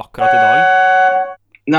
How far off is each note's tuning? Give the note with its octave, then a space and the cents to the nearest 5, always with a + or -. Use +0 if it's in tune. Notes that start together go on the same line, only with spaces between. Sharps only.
C#5 +0 F#5 +20